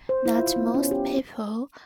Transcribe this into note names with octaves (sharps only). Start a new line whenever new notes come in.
C5
E4
F4
B3
C#4
G4